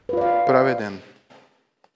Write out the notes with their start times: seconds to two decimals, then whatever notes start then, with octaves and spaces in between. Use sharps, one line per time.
0.09 B4
0.13 F4
0.17 D5
0.21 F5